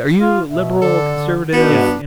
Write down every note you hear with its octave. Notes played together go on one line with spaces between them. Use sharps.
F4 F5
B2 E5
D3 A4 D5
B3 D4 F#4